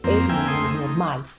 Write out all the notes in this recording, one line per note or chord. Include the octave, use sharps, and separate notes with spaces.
F2 A#3 C4
A#3 E5 G5 G#5
A3 C6 D#6
D#4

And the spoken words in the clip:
Eso no es normal.